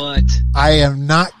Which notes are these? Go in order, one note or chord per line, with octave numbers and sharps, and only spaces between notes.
B1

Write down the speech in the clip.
What? I am not